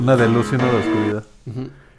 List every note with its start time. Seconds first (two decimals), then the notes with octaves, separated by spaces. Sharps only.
0.18 C#2
0.59 G#1 A#3
0.84 E4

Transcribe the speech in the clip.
Una de luz y una de oscuridad.